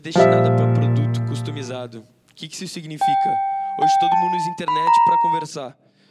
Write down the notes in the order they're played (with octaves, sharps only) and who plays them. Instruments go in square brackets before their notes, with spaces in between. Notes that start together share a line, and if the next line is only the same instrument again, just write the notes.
[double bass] A#2 [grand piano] F3 G3 E5
[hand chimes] G5
G5
A5
B5
A#5